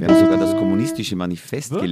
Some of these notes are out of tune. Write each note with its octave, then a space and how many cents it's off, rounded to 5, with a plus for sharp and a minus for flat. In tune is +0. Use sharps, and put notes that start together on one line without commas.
E4 -20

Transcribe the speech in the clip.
Wir haben sogar das kommunistische Manifest Wirklich?